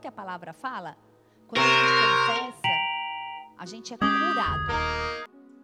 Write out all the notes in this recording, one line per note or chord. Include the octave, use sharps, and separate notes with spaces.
C3 A#4 C#5 A#5
G5 A#5 B6 D7 F7 F#7
G#3 C#4 G4 D#6 G#6
E1 C#2 D3
D#1 D#2 A#3 D#4 A#4